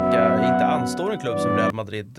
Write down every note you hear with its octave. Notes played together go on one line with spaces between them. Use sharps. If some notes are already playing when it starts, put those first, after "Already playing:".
Already playing: F#2 F#3 B3 E5
F#5
G2 E3 B3 D5